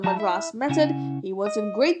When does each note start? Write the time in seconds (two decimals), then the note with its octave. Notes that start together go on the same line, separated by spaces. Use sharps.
0.04 F#3 G3 F#4 F5 A5 A#5
0.16 E4 E5
0.69 C#3 C#4 E4 F#5 G#5
1.46 D#5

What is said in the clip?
Madras method, he was in great